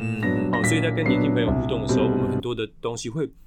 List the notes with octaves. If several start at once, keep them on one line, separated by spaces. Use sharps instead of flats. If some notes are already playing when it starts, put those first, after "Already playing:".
Already playing: A#2
F#3 B3 D4 A#6
A#6
A#2 B6
F#3 B3 D4 C7
C2
B2 G3 C4